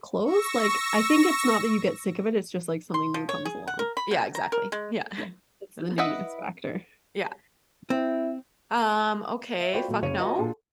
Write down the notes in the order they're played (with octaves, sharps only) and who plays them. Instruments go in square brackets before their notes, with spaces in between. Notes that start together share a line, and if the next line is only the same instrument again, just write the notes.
[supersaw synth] C#6 E6 A#6
[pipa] C6
F3
C#5
G#4
F#5
A#4
B5
B2
A#5
A#4
G#3
[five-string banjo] E4 B4 D#5 E5 F#5
[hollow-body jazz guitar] C4 [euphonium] E4
[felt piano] E5
F4 F#4 C5 D5 G5 B5
A#2 F#3 A3
F#1 C#3 C#5 D#7
F4 F#4 B4 D#5 F#5 A#5
A#2 D4 F4 G#4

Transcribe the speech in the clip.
clothes? Like, I think it's not that you get sick of it, it's just like something new comes along. Yeah, exactly. Yeah. It's the newness factor. Yeah. Um, okay, fuck no.